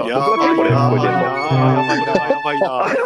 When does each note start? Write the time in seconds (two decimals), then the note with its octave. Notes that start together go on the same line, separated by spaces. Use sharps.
0.20 C#6
0.36 E4
0.69 B2
1.02 F#4
1.35 C#7
1.50 C3
1.76 A5